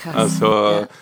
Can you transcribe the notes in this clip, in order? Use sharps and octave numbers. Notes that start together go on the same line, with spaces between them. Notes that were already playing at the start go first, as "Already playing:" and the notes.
E3 G3 C4